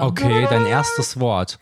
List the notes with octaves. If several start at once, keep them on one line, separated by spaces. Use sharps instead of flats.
C#4
A4
C#4
A#4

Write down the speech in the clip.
Okay, dein erstes Wort.